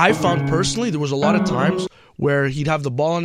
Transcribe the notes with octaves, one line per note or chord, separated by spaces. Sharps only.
D#3
C#3
G#3
F#3
E3
F#3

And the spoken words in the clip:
I found personally there was a lot of times where he'd have the ball on